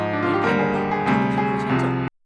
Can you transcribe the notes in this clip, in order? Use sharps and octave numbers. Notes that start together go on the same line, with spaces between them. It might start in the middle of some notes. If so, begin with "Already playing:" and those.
Already playing: G#2 F3 D#4
D4
F4
G4
D#2 D3 G3 A#4
G#4
G4
G#4
D2 C3 G3 G#4
G#4
C2 C3 F3